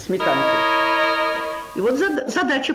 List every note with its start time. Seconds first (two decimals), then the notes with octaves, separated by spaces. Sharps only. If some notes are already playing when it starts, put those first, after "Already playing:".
0.20 E4 A#4 C#5 D#5